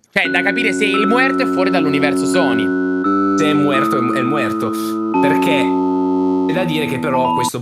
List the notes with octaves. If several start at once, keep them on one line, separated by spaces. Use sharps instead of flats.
F#2 F#6
E6
F#6
G2 E6
A2 D#6
F#2 A5
E2
A5
B5